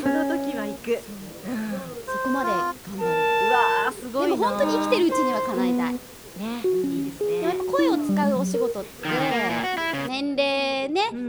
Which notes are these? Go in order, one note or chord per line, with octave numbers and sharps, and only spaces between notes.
C#4
C5
F4
A#4 A5
D#4
C5
B3
F#4
C#4
G#4
F#4
E4
D4
G3
G#3
F#3
A#4
D#3
D#3
A#3
A#2
F#4
E4
C#3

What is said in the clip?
その時は行く。そう、そこまで頑張るわ。うわすごいでも本当に生きてるうちには叶えたい。ね、うん。いいですね。でもやっぱ声を使うお仕事って、は年齢ね、うん。